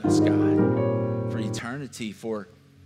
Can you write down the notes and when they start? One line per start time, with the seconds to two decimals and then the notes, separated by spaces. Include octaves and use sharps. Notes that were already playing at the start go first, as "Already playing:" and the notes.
0.04 G#2 D#3 G3 F4
0.22 D#4
0.40 G4
0.57 A#2 G3 C4 A#4
0.77 C#5